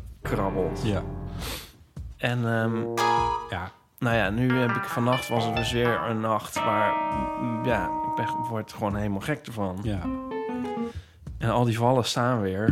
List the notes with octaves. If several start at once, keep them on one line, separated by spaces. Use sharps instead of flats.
F1 G2 C#3 D4 F#4 G4
A#2
G#4 A#4 G#5 B5 D6 D#6
A#3
G3
E3
D5
D#2
A5
E3
D#4 D5 E5
C4
A4
B3
G#4
A#3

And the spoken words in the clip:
gekrabbeld. Ja. En ehm, ja, nou ja, nu heb ik vannacht was het dus weer een nacht waar ja, ik ben word gewoon helemaal gek ervan. Ja. En al die vallen staan weer.